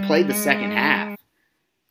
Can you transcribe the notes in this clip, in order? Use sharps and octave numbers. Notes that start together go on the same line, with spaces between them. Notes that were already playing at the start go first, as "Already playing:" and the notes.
Already playing: G3
G#3